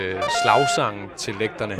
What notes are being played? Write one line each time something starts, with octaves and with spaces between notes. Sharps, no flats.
D5
A#5
F5